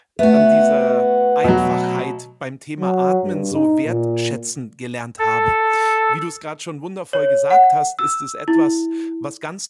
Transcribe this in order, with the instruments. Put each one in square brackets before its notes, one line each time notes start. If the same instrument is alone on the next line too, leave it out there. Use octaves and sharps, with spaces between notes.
[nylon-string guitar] A3 E5 [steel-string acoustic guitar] B3 F#4
[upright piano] B2 F#3
[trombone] F#3
G2
D#4
A#2
[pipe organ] A4
[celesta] C#5
F#5
E6
E4